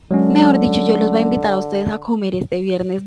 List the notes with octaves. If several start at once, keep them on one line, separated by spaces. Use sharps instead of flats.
D3 F#3 G#3 C#4